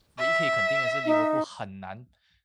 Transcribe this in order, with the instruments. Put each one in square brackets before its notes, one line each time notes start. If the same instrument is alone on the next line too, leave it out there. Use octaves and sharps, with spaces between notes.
[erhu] E5
[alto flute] D#4